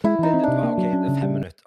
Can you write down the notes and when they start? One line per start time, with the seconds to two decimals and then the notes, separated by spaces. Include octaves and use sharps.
0.04 G#3 E4
0.19 E3 D#4
0.34 C4
0.43 C3 D4
0.63 A#3
0.78 F#3
0.93 C#4
1.08 C#3
1.22 G3